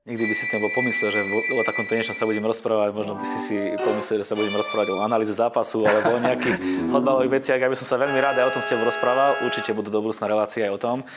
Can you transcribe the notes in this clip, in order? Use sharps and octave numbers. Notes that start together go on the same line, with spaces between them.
B6 D7
E3 G3
B3 D4 G4
D#4
F#4 C5
D5
D6
B1
F1
F#2
E2
B2
D3
F#1
G#4 E5 G#5 C#6 F6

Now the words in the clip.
Nikdy by si tým bol pomyslel, že o takomto niečom sa budem rozprávať, možno by si si pomyslel, že sa budem rozprávať o analýze zápasu alebo o nejakých fotbalových veciach. Ja by som sa veľmi rád aj o tom s tebou rozprával, určite budú do budúcna relácie aj o tom.